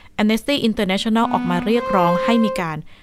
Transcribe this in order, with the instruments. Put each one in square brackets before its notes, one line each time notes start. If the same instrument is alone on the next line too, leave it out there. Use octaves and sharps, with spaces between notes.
[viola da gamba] B3
C5